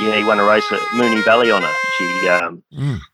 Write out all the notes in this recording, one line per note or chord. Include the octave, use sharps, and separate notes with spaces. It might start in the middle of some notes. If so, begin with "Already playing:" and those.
Already playing: G#4
C5
A#4
G#4
A#4
C5